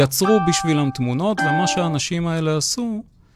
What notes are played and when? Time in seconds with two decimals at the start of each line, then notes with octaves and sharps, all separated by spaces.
0.24 G5 D6 E6 G6
1.38 D4 E4 G5 G6